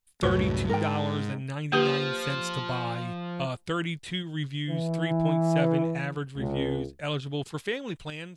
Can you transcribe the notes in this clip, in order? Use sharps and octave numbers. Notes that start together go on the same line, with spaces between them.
C2 F#2 A2 F#4 B4 C#5
G#2 A#4 G5
F3 A#3 G4 B4
E3
C#2